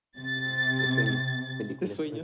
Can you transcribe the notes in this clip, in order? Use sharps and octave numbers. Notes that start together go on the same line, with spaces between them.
C3 A6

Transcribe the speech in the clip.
Sí, de sueños. Películas. De sueños.